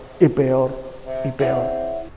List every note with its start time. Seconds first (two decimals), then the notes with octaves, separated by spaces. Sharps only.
1.06 C3
1.40 C4 E4 G#4 C#5 D5 E5 F#5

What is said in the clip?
y peor y peor.